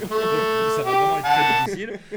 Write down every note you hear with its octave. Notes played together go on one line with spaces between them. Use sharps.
A3
G4
F#5 A5